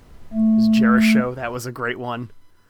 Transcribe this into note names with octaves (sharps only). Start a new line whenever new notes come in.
A3